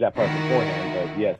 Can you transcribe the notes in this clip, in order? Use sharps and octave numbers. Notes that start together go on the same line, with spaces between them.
D#3 E4 F#4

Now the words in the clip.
that part beforehand, but yes,